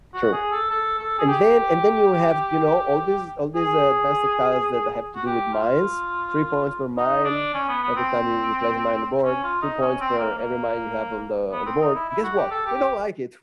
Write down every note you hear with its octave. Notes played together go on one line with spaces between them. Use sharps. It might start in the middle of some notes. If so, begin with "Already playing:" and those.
F#4
G#4
A4
A4
A4
G#4
G4
G#4
F#4
G4
F4
D#4
D4
C#4
B3
B3
C4
C#4
F4
D#4
C#4
C4
A#3
A#3
B3
C4
D#4
E4
E4
F#4
G4
A4
G4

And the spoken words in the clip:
true. And then and then you have you know all these all these uh, advanced tiles that have to do with mines. Three points per mine, every time you, you place a mine on the board, two points per every mine you have on the on the board. Guess what? We don't like it.